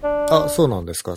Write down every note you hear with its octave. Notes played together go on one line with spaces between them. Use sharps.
D4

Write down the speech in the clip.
あ、そうなんですか。